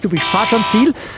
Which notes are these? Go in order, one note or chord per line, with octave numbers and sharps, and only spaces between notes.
E4 G4